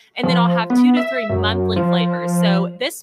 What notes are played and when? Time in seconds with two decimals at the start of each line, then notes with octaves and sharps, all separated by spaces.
0.23 F3
0.70 B3
0.97 E5
1.30 F#2
1.76 F3